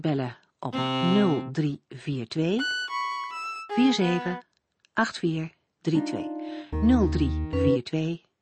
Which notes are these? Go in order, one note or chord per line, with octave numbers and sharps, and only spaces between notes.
C3 C4
F#6
B5 C#6
E6
G#4
B3
D4 D#4 F4
D#2 D#3
F2 C#4 B4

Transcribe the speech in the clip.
bellen op 0342 47 8432. 0342